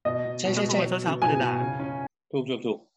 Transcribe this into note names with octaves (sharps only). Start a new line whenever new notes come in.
B2 D#5
B2
B2
B2
F#3
B3
B2 G#5
B2
C#3
C#4